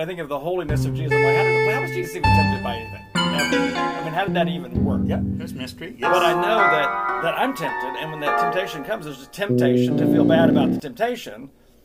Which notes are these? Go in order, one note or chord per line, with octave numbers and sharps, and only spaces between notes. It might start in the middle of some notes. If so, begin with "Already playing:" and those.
C3
A4
G2 D#3 A5
E2 F3 B5 F6
G6 C#7 D7
C#4 B4
C#4 F4
F3
E1 G2 G#3 B3
F3 A#3 G#5
G3 F#5 B5 D#6
F#4
A5 A#5
A#3 G#4 D5
B2
A#1 D3
D1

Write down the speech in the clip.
I think of the holiness of Jesus, I'm like, how, did, how was Jesus even tempted by anything ever? I mean, how did that even work? Yeah, there's mystery. Yes. But I know that that I'm tempted, and when that temptation comes, there's a temptation to feel bad about the temptation.